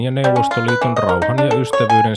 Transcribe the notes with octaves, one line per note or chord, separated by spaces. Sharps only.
G3
C#4
F4
B4
E3
D#5
A#4
D#4
D4
A4
C#5
G#5